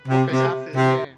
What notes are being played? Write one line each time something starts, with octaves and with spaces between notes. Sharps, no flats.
C3
C3
C3